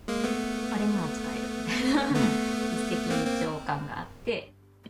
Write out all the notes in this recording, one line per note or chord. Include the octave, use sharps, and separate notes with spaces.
G#3 A#3
A3 B3
A3 B3
A#3 C4
A#3 C4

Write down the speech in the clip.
あれにも使える、みたいな。うん。一石二鳥感があって、